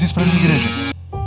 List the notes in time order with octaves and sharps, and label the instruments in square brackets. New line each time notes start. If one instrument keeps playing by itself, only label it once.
[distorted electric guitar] C#3 [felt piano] F#3
[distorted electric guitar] A#2
C#3
[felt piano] A#3
[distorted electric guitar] C#3
A#2
[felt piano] C#4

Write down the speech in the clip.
Diz para minha igreja: